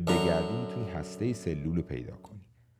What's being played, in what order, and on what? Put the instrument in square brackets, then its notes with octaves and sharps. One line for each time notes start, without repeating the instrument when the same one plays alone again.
[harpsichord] F#2 D3 A#5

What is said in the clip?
بگردی می‌تونی هسته سلول رو پیدا کنی.